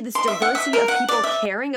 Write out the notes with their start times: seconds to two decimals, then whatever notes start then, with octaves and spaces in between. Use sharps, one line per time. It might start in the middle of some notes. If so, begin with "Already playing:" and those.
0.15 C6
0.28 E5
0.42 F#5
0.55 E5
0.73 A#4
0.88 F#5
1.09 D5
1.24 E5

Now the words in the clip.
this diversity of people caring